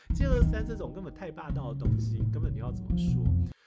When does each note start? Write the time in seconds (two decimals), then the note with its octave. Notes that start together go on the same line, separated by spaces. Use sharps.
0.10 E3
0.20 D#3
0.32 D3
0.41 D#3
1.50 C#3
1.85 A2
2.20 A2
2.43 C#3
2.67 F#3
2.90 F3
3.07 B2
3.26 F2